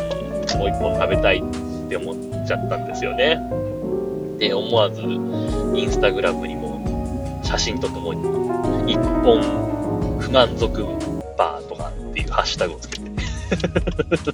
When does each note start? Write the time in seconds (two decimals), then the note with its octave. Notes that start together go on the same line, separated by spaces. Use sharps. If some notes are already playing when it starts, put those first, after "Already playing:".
Already playing: E3 D5
0.11 C#5
0.20 A3 C#4
0.31 D5
0.51 E3 F5
0.66 F5
0.80 A3 C#4 E5
0.96 D5
1.11 D#3 D#5
1.41 G3 B3
1.72 D#3
2.01 G3 B3
2.31 B2 E5
2.51 F5
2.62 G3 B3
2.72 F5
2.91 B2 F#5
3.12 F5
3.21 G3 B3
3.31 F5
3.51 D#3 C5
3.72 C5
3.82 F#3 A3 C4
3.92 G4
4.12 D#3
4.42 F#3 A3 C4
4.72 A2
5.03 F#3 A#3 C#4
5.32 A2 D#4
5.52 G#4
5.63 F#3 A#3 C#4
5.73 G4
5.93 D3 F#4
6.23 F#3 A#3 C#4
6.53 D3
6.83 F#3 A#3 C#4
7.13 C3
7.43 E3 G#3
7.73 C3
8.03 E3 G#3
8.24 G4
8.34 B2 F#4
8.49 F4
8.63 G#3 C4 D#4
8.79 D#4
8.94 B2 E4
9.07 E4
9.14 D#4
9.24 G#3 C4
9.34 D4
9.54 A2 E4
9.62 D#4
9.70 D4
9.78 D#4
9.84 F3 G#3 B3
10.14 A2
10.45 F3 G#3 B3
10.75 C#3
10.87 E4
10.94 D#4
11.05 E3 G#3 C#4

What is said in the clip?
もう一本食べたいって思っちゃったんですよね。で、思わず、インスタグラムにも写真とともに、一本不満足バーとかっていうハッシュタグをつけて